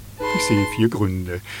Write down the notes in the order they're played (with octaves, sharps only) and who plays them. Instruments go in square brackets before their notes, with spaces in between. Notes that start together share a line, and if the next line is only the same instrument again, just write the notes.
[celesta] D#4 G#4 B5 [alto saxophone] B4 [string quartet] A5 C6